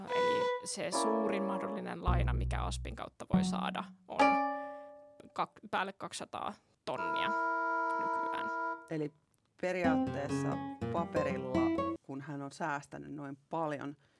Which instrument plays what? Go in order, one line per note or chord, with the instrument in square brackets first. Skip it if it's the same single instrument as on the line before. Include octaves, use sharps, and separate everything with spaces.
[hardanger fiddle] B4
[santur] A#3 C#4 E4 D5
[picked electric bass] B1
F#3
[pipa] C#4 D5
[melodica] E4 A#4
[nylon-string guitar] C4
C3
C#3
C#4
A#2
G3
C5
G3
E4
C#5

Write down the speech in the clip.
eli se suurin mahdollinen laina, mikä aspin kautta voi saada, on päälle 200 tonnia nykyään. Eli periaatteessa paperilla, kun hän on säästänyt noin paljon,